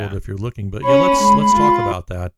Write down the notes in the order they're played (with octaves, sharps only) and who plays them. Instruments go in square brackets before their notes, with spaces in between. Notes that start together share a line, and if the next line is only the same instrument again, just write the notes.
[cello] C#4 C#5 [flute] B5
[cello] G#3
F4